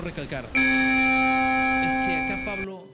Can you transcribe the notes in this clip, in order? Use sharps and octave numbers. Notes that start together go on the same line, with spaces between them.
C4 G#6 C#7 D7